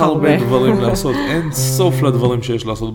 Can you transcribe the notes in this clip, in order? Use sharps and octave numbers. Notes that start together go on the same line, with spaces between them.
G3
C3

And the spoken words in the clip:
הרבה. דברים לעשות, אין סוף לדברים שיש לעשות